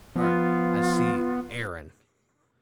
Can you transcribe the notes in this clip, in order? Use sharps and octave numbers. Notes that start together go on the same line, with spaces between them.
F3 B3 F4